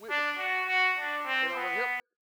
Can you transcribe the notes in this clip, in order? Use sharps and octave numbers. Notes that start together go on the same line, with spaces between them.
D4
F#4
F#4
D4
C4
B3